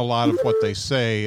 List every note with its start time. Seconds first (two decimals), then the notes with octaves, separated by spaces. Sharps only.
0.25 D4
0.31 F4
0.38 C5
0.44 A4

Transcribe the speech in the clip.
lot of what they say